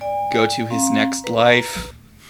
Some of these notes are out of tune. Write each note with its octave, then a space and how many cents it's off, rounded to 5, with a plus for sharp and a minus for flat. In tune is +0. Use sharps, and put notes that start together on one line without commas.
D5 +0 G#5 -40
C4 +40 F5 +0 A#5 +15
B4 +0 A#5 +0